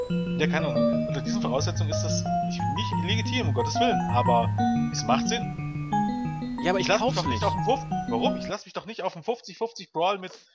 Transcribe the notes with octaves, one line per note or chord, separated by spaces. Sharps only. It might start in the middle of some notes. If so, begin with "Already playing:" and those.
Already playing: B4
F3
F3
F3
D#3 D5
A#3 D5
D#3 D#5
D#3
A#3
D#3
G#2
G#2
G#2 D#5
F3
F3 F5
F3
G#2 G#5
G#2 B5
F3 A#5
G#2
B3
G#2
G#2 A#5
B3 F5
F3 F#5
G#5
G#2 A#5
B5
F3 A#5
G#2
A#3 F#5
D3
D3
A#3
F#3
D3
D3
D3
G#3 G#5
B3
D#3
B3
B3 A#5
B3
B3
D#3
F#2 B5
D#3 A#5
D#3 G#5
D#3
F#3 F#5
B3
F#3 D#5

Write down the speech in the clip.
der keine Ahnung, unter diesen Voraussetzungen ist das nicht, nicht legitim, um Gottes Willen, aber es macht Sinn. Ja, aber ich ich, lasse mich kauf's doch nicht auf den 50, warum? Ich lasse mich doch nicht auf einen 50-50 Brawl mit,